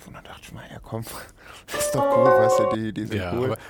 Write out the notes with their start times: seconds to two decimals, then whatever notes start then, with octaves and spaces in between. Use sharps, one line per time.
1.74 D5
1.97 C#4
2.12 C5
2.25 F#4
2.52 C#5